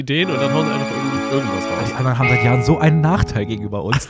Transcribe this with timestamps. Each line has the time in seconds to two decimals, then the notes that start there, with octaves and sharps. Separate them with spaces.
0.16 A2 C#4 D6 D7
2.20 E2 G#4 D#5 F#5